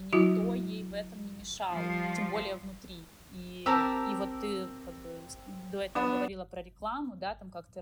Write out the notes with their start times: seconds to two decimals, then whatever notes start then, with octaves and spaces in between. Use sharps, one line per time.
0.13 F#3 E4 F#4
1.71 F3 G3 F4
3.66 C4 G4 A#4 A5 E6
5.95 B3 D4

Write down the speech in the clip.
никто ей в этом не мешал, тем более внутри. И, и вот ты как бы до этого говорила про рекламу, да, там как ты